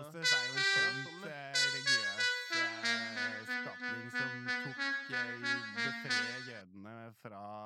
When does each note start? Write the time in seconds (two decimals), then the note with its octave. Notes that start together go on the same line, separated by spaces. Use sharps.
0.24 B4
0.56 G4
1.54 B4
1.86 C#5
2.18 B4
2.52 E4
2.84 A#3
3.16 B3
3.48 B3
3.81 B3
4.14 B3
4.47 B3
4.78 C#4
5.12 B3
5.43 C#4
5.76 A#3
6.09 B3